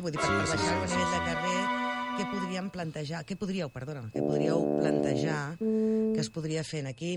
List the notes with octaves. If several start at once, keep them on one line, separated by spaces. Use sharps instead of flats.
E4 G4 C#5 F5
G3 D#4 F#4
B3 D5 F#5 B5
D2
A3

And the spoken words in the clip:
Vull dir, per, Sí, per sí, baixar-ho sí, a sí, nivell sí. de carrer, què podríem plantejar, què podríeu, perdona, què podríeu plantejar que es podria fer aquí?